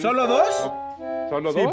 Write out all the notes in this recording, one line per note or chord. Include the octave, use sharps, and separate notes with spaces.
G4 G#4 C5 D5 E5 F#5
C#4
C4 E4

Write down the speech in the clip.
¿Solo dos? como- ¿Solo Sí, dos?